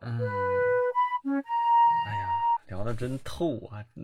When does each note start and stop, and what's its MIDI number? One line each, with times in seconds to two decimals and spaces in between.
0.19 0.90 71
0.93 1.16 83
1.25 1.38 61
1.45 2.53 82